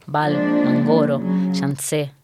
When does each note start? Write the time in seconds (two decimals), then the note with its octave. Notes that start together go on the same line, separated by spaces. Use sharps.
0.23 F3 G#3 A#3 C4 D4
1.17 C#3 F#3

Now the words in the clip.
Val, Mangoro, Yangtze,